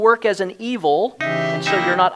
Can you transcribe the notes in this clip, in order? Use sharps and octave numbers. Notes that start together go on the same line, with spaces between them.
C#3 E3 D#4 G4 E5
A#3 D#4 E4 E5 G5 A#6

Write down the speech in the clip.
work as an evil, and so you're not